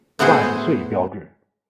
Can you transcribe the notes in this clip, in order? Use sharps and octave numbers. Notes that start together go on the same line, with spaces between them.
A2 B3 E4 F#4 G#4 C5